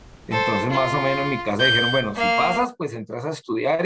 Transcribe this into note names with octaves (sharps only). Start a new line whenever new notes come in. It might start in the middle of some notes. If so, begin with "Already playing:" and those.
A4 C5
F4
G6
A#3 F5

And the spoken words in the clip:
entonces, más o menos en mi casa dijeron, bueno, si pasas, pues entras a estudiar